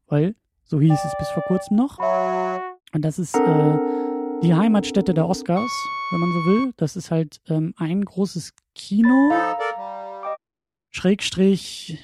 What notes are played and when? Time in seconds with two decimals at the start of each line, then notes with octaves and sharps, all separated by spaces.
0.90 D5 G5
2.00 F#3 F#4 E5 B5
3.34 C4 D4 A4 A#4 F#5 A#5
5.57 C#6
9.04 C#5 B5 A6
9.30 F3 D#4 A4 F5 A#5
9.59 A4 A#4 D5
9.77 G3
10.23 D#5 G5 D6